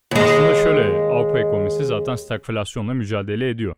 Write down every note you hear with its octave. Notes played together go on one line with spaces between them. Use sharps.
D#2 G#3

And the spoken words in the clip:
Aslında şöyle Avrupa ekonomisi zaten stagflasyonla mücadele ediyor.